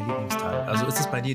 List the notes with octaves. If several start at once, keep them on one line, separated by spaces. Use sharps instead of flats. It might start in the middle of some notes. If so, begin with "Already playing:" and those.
Already playing: D4
C3
A3
C3
A3
G3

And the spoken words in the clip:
Lieblingsteil. Also ist es bei dir